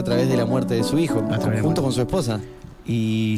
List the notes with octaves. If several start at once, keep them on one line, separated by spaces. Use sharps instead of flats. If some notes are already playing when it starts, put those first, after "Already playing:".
Already playing: F#3
C#4 E4
B3 D4
C#4
B3 D4
C#4 D4 E4
A3
F#3 D4 F#4
B2
D4 F#4